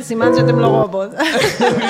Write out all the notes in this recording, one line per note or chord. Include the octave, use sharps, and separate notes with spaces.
E4 B4 C5
C#3
G4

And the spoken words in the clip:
סימן שאתם לא רובוט.